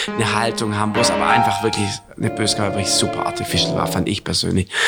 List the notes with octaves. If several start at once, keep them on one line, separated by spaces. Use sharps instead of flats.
G#3
C#2 G#2 G#3 D5 E7
F5 G5 G#5 A#5 E6 F6
F#2 A2 D3 F4
F#2 D3 E3